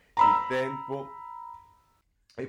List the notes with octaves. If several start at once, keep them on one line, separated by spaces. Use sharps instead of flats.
A#5 B5 E6